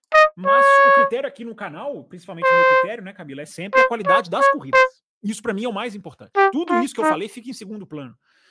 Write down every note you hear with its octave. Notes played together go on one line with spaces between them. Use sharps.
D#5
C#5
C5
C5
C#5
C#5
C5
G4
F4
D#4